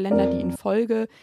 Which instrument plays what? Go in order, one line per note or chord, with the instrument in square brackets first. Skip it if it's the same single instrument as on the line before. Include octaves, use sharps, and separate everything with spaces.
[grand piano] F2 A#4 D5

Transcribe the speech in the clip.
Länder, die in Folge